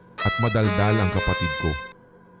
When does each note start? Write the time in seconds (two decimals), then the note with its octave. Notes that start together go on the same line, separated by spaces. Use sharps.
0.18 E5
0.62 G#3
1.17 C5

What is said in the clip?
at madaldal ang kapatid ko.